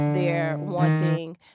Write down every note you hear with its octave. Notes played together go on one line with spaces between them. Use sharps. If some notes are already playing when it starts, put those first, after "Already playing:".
Already playing: D3
D#3